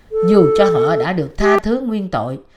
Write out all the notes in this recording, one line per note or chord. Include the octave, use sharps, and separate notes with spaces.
A4
G4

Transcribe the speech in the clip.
dù cho họ đã được tha thứ nguyên tội,